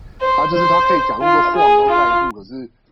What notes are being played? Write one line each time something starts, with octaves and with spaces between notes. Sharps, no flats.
C5
C5
F4
G#4
F4